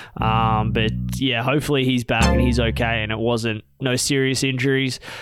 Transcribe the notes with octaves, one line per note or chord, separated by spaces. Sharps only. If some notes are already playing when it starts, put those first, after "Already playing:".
B1
C#2 F3 A5 C6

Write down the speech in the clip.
Um, but yeah, hopefully he's back and he's okay, and it wasn't no serious injuries.